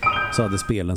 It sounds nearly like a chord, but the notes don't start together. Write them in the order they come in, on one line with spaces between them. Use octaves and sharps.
D7 D#6 F7 G7 G6